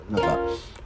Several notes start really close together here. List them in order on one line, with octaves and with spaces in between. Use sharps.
A#4 C#4 F4